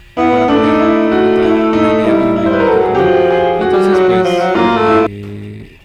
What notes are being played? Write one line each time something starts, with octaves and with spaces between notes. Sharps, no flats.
B3 E4
A3 D4
D#4
E4
F#4
E4
D#4
G3 E4
E4
C5
B4
A#4
F#3 A4
G#4
G4
F3 F#4
G4
F3 G#4
F#4
G3
F#3 F#4
F#3
F3
F#3
A#3 F4
A3
E4